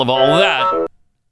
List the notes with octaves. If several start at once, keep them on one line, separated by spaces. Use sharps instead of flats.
G4 C#5 E5
C#5 A#5 E6
E2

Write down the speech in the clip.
of all of that,